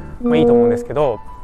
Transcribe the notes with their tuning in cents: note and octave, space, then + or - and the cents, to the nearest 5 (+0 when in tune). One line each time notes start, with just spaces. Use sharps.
A#3 +40